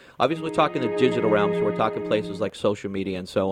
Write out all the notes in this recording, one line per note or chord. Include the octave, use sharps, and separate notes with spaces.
F3 D#4 G#4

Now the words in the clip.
Obviously, we're talking the digital realm, so we're talking places like social media and so